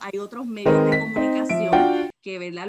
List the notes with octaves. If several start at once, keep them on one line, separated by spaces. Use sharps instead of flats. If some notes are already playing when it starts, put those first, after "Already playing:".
D#3 G#3 C4 D#4 A#4 B4
B6
C4 D#4
F3 E5 D7
D4 F4 F#4 F#5 G5